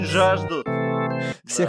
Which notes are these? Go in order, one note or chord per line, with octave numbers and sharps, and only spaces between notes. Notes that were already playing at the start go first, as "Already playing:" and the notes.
Already playing: G2 D#3 F#3
B4
A#4
C3 E3 A3 C4 A4
C5